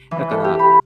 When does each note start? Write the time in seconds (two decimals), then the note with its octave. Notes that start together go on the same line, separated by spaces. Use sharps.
0.11 E3
0.31 A4
0.44 G4
0.59 B5